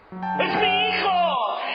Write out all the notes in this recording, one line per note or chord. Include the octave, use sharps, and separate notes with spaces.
F#3
G5 A5
D3
G5
F#2 F#5 G#5
F#2
F#3